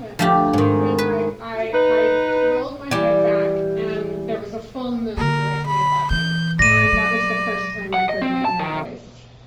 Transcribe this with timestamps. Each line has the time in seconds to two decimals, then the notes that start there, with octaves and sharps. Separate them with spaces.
0.19 D2 F3 A3 G4
0.53 G#2 D#3
0.98 B4
1.74 D#4 B4
2.91 E3 G3
5.17 D3 A#3 A#4
5.66 B5
6.10 E3 C#4 G6
6.59 F#1 A2 D5 A#6 D#7
6.92 F#3
7.94 F#5
8.09 D#5
8.22 C4
8.45 A5
8.59 D#3